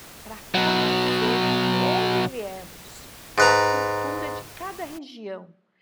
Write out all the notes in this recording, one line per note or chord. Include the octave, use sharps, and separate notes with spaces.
B2 F#3
G#2 B4 A#5